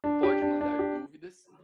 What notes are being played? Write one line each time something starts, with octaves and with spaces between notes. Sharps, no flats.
D4
G4
D4
D4
G4